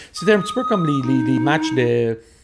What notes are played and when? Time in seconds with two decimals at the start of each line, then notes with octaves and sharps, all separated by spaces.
0.17 D#6
1.02 D#4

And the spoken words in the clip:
C'était un petit peu comme les, les- les matchs de...